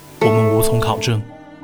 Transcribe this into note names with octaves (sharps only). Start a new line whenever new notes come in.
A3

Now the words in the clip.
我们无从考证，